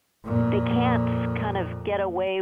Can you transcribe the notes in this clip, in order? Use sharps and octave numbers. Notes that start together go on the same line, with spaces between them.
F2 A#2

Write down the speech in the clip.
they can't kind of get away